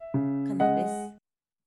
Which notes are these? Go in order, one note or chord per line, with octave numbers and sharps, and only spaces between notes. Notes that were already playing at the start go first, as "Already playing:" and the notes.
Already playing: E5
C#3
G#3 D#5 F#5